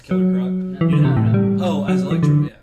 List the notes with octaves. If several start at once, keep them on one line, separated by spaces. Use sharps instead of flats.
F#3
E3
D3
C3
A2
G3
F#3
E3
D3